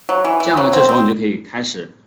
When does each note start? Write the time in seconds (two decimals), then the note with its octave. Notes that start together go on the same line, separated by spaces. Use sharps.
0.09 F#3
0.24 E3
0.40 E3
0.57 F#3
0.73 C4
0.89 C4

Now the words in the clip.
这样呢，这时候你就可以开始，